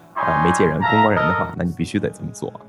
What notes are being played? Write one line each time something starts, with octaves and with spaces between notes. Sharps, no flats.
G3 C#4 D#4 C#5 G#5 C6
E5 F5 A5 A#5
A4 A#4 D#5